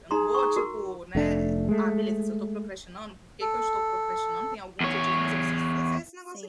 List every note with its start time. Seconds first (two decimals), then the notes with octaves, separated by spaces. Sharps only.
0.11 D#4 G#4 A#5 C6
0.34 A#5 C#6
0.56 F#4 A#4
1.15 F1 A3 D4
1.69 G#3 A3
3.41 A4
4.81 E2 C#5